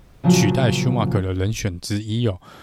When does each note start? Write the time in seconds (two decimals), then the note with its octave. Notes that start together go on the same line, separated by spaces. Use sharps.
0.24 A#2 C#3 F3 F#3